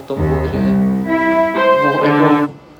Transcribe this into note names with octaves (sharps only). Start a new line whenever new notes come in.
D#2
C2
E4
C5
D3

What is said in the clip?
tom, vole, že o, jako